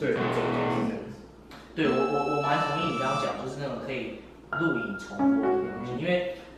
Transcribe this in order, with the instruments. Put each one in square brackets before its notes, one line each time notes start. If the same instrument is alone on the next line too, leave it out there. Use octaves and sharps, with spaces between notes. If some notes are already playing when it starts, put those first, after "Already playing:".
[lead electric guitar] B2 G#3
[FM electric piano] A#3 [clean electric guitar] C4 F#4 [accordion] E6
[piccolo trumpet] D5 [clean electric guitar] E5 G#5 A5
[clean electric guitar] B1 A2 D4 [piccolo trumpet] D6
[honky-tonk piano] F6
C#4
F#4